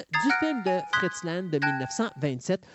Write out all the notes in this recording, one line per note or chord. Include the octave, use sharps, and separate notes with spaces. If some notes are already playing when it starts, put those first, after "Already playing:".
A#5 D#6 G#6 A6 C7
F#5 F6 F#6 A#6 D7
G#5
C6 D#6 F#6 G#6 B6
G5 A5 F#6 G#6 A#6